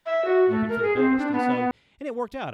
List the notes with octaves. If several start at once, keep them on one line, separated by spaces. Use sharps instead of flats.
E5
F#4
A3
A#4
G#4
C4
D4
B3
B3